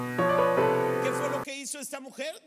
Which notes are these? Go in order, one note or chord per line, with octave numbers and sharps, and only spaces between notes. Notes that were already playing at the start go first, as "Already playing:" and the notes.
Already playing: B2
F3 C#5
D5
B4 C#5
C3 A4 B4